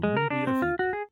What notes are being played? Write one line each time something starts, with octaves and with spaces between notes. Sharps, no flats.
G#3
A#4
D4
C4
F4
F#4
G#4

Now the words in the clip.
o mundo e a vida.